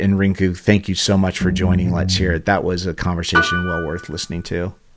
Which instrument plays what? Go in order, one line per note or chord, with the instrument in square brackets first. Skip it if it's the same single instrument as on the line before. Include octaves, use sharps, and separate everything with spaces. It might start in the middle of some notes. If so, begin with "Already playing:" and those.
[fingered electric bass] A#1 F#3
B1 F#2 G3
G1 F2 A2
F#2
D#2
[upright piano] D6 F#6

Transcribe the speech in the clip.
And Rinku, thank you so much for joining Let's Hear It. That was a conversation well worth listening to.